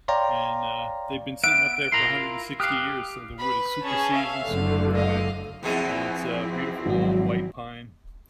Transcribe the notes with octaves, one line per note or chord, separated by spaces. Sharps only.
C#5 D5 F5 G5 A#5 C6
B3 E5 F#5 D7
E4 F4 A#4 A#5 C6
G4 F5 D#6 F6 F#6
B4 B5
C#4 G#4 C#5 A5
E5 F5
F#1 D3 A3
D#5 F5
E2 B2 F3 C4 E4 G#4
G#1 F#3